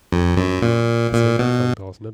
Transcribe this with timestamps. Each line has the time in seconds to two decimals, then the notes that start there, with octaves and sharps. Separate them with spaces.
0.12 F2
0.37 F#2
0.62 A#2
1.13 A#2
1.39 B2